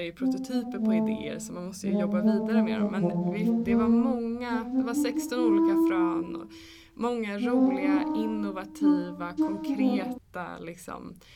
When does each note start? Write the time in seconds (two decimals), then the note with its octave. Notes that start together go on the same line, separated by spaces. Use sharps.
0.20 C4
0.49 B3
0.77 A3
1.82 G3
1.92 G#3
2.21 A3
2.50 A3
2.77 G#3
2.99 F3
3.21 F3
3.43 A#3
3.64 A#3
4.50 B3
4.72 C4
4.94 D4
5.15 D#4
5.36 E4
7.40 B3
7.53 C4
7.66 C#4
7.81 D4
7.95 D#4
8.81 D4
9.38 D#4
9.67 C#4
9.78 C4
9.88 B3